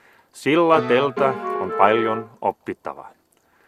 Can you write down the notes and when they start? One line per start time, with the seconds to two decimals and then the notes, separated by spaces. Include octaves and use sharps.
0.71 B2 A4 E5
1.16 G3 G#3 A#3
1.43 F#4
1.69 A4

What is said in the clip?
sillä teiltä on paljon oppittavaa.